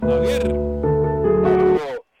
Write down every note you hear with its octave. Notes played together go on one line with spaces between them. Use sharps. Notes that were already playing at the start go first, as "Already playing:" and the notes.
D2 B4
D2
D3 A4
A4
F#3 G#4
F#4